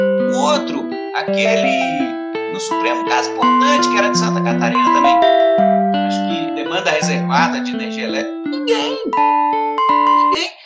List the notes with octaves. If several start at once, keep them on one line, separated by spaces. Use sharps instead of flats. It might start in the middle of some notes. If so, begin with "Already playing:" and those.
Already playing: G3 C5
B3
E4
G4
G3 D5
E5
C4 F5
G5
E4
A4
E4 B5
A4
B3 C6
F4
F3
B3
C6
E4 B5
F5
G4 E5
E5
G3 F5
D4
E4
B4
F3 G5
B3
A3
E4
D4
A4
B5
D4 A5
A4
C6
D4 B5
C6